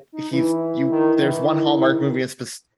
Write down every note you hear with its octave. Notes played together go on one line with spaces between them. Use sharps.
D#4
E3 E4
D#3
E3
D#3
D#3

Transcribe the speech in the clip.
he's you there's one Hallmark movie in spec-